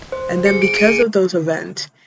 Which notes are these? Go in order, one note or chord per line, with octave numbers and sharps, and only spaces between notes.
C5
G#4 C#7
D7
G#4 D#7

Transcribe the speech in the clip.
And then because of those events,